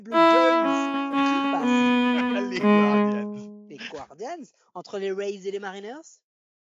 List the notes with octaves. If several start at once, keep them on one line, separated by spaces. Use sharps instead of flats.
E4
C#4
C#4
B3
G#3